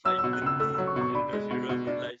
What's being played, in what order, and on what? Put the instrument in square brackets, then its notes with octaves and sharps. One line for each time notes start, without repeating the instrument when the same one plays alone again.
[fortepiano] F#3 [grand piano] E6
[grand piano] E6
[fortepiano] B2
[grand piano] F#6
[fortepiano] C#2 [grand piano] E6
[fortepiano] A3 [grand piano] E6
[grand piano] E6
[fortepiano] F#3
[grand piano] C#6
[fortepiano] B2
[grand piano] C#6
[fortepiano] D4 [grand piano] B5
[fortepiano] G#3
B2
B2
D4